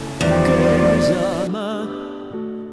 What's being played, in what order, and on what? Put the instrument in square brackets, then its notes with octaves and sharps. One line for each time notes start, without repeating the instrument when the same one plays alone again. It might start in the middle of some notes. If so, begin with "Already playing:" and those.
[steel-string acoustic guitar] E2 [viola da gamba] D#3 F3 G3 [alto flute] D5